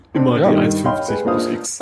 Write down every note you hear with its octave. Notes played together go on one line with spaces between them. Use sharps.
C4 D4
G2 D#3
C#5 D#5 F5 G5 B5 C6
G#4 B4
A#2 A#3 D4 C5 F5 D#6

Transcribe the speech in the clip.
immer Ja. die 1,50 plus X.